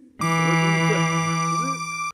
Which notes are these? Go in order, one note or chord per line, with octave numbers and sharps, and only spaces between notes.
E3 D6